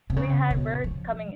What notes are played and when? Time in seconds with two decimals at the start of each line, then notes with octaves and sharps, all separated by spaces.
0.10 C3
0.16 C#3
0.51 B2
0.84 F3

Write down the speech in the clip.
we had birds coming